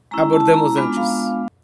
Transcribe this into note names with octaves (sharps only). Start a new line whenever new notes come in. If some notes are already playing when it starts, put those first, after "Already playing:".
G#3 C#4 E4 A#5
A5
A#5
G#3 B3 D4 F4 B5
F5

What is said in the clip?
abordamos antes.